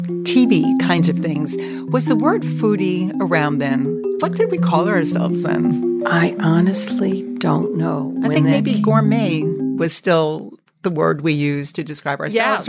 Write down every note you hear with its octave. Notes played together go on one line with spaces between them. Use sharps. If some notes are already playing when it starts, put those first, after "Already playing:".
Already playing: F3
F4
F4
C4
C4
F3
F3
D#4
C4
G4
C4
D#3
D#4
B3
D#3
D#4
D#4
D#4
C4
G#4
B3
B3
G#4
G4
F3
B4
F3
F4
D4
F3
F4
F4
B3
F4
D5
F4
G#3
G#3
C5
B3
G4
B3
B3
G#4
C4
C4
C4
D3
G#3
G#3
D3
C4
D#4
G4
C4